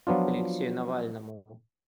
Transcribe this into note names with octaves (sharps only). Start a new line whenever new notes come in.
F3 F#3 B3 D4 F4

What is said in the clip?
к Алексею Навальному